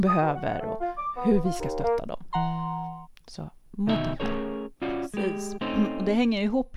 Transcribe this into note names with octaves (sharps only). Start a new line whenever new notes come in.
D#6
B2
F#5
A3
F4
D6
B3
F4
D#2
A#3
E3 F#5 A#5 C6
D2 B2 D#3 D#4 F#4 E5
A3 B3 C#4 G#4 A#4 C#5
C#4 F4 F#4 D5
G#3 G4
A3 C4 C#4 D#4 C5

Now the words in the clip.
behöver och hur vi ska stötta dem. Så mot dig själv. Precis. Och det hänger ihop